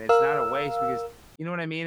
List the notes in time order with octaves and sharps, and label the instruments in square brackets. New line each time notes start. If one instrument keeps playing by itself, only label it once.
[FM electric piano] A#4 F5 E6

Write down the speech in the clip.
It's not a waste because you know what I mean?